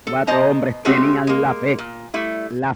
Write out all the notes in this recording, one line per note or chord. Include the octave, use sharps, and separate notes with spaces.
A4
B2 C5 D#5 A5 A#5
G#3 A3 C4 C#4 F#4 G4
G#3 A#3
A#2
G3 A3 E4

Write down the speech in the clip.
cuatro hombres tenían la fe, la